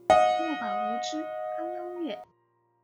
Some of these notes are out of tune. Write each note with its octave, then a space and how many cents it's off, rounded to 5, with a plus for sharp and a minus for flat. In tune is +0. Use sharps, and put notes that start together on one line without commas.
D#5 +0 F#5 -30